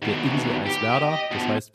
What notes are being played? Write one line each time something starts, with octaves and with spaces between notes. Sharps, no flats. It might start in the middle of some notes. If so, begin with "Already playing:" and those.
D#2 B2
G4
D#5
B2 F3